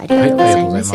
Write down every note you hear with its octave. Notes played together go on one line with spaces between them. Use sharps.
C4
F4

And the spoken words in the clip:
ありがはい、とうございございます。